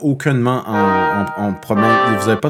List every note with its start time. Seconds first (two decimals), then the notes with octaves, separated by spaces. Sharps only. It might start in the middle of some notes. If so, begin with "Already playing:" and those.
0.71 D#4 A#4 D#5 G5
1.73 A3 C4 G4 D5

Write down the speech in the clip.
aucunement en, problème. Vous n'avez pas